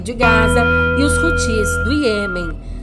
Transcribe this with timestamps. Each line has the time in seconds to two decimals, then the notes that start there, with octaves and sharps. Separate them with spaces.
0.23 E2 B4 F6